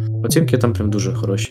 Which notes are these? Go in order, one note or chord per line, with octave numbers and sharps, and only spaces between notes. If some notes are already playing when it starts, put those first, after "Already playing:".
Already playing: A2
C#3
B2
A2
G#2
F#2
A2
B2
A2